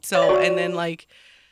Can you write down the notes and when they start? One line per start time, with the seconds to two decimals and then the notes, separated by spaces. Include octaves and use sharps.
0.15 C#5
0.22 D5
0.29 F#4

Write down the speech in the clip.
So, and then like,